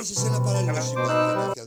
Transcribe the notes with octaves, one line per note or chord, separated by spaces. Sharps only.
B2 G3 C4
C5 A5
C4
B2 C5 D6
D#4 B4 D5 E6 F#6
G3